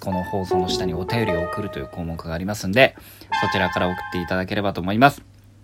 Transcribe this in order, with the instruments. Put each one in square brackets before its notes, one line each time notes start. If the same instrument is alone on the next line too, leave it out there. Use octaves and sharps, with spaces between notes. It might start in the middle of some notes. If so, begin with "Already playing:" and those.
[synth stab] A5
F#4
A#1
A4
D#5
G#5 A5 C6 G6 A6